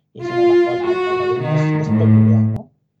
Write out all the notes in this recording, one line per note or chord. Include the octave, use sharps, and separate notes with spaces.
F4
F#4
D#3
A2